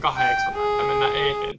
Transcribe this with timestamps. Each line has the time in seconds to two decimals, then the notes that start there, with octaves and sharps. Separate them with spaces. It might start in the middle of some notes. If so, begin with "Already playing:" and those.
0.17 G5
0.55 G#4